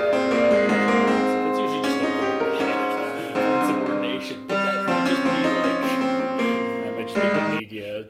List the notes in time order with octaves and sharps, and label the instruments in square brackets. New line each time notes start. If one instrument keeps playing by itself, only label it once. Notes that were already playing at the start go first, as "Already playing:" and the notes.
Already playing: [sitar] A#2 [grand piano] F4 G#4
[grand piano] C4
[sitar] A#2 [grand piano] A#3
[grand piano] G#3
[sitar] G#2 [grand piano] G#3
[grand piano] A#3
C4
C#4
D#4
G4
A#4
[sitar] G#2 [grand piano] C#4
[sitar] A#2
[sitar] G#2 [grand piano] C4
[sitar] G2
G2
G3
[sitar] F3 [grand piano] C4
[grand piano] C#4
[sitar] F3 [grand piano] C4
[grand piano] D#4
C#4
C4
C4
C4
A#3
[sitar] G3 [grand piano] G#3
[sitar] D#3